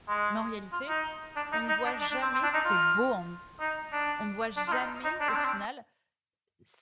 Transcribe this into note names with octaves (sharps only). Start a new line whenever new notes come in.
G#3
F4
D#4
D4
D#4
D#4
D4
D4
D4
C4
C4
D4
D#4
F4
D#4
D4
D4
F4
D#4
D#4
D4
C4
D4
C4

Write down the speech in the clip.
Mais en réalité, on ne voit jamais ce qui est beau en nous. On ne voit jamais, au final,